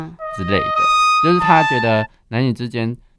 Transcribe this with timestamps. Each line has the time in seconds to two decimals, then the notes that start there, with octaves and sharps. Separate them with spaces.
0.21 D#5
0.76 D#6
1.41 A5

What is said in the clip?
之类的，就是他觉得男女之间